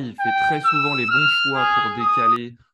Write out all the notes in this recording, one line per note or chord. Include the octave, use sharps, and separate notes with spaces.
G5
E6
F6
G#4
D#6